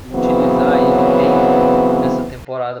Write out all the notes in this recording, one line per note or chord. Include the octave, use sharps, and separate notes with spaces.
C#3 E3 F#3 B3 C4